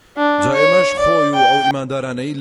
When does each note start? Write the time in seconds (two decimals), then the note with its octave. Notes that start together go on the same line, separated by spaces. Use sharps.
0.17 D4
0.55 C#5
1.00 D5
1.35 G5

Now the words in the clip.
جا ئێمەش خۆی و ئەو ئیماندارانەی